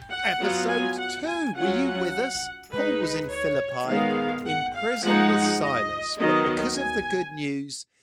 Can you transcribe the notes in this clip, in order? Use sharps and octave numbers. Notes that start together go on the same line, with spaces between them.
F#5
F#3 B3 F4
G#5
F#5
G#5
F#3 C#4 F4 F#5
F#5
G#3 D#4 B4
C#5
D#3 G#3 B3 F5
F#5
F5
F3 G#3 D#4 F#5
D#5
D#3 F#3 B3 D#5
G#5